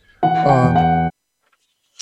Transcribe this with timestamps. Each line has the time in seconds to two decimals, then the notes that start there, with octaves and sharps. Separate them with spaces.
0.23 E3 F#5
0.49 G5
0.63 E2
0.76 F#5